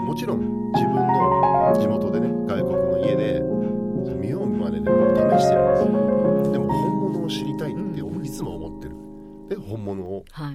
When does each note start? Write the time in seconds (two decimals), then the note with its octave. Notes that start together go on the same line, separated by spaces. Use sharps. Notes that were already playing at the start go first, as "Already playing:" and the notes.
Already playing: A#2 F#3 A#5
0.28 A#2 G#3
0.74 C3 F3 G#3 G#5
0.97 F#5
1.09 A#5
1.20 C#3 F#3 C6
1.31 A#5
1.43 G#5
1.54 F5
1.60 D#5
1.66 A#2 F3 G#3 C#5
2.12 A#2 F3 G#3
2.57 C3 F#3 C5
2.73 C#5
2.88 C#5
3.03 C3 D#3 F#3 C5
3.23 C5
3.49 A#2 F3 G#3
3.95 C3 F#3
4.40 A#2 G#3
4.86 A#2 F3 G#3 C5
5.01 C#5
5.17 D#5
5.32 C#3 F#3 F5
5.43 D#5
5.56 C5
5.67 C#5
5.79 A#2 G#3
5.94 C#5
6.08 C5
6.24 C#3 F3 G#3 C#5
6.69 C3 D#3 G#3 A#5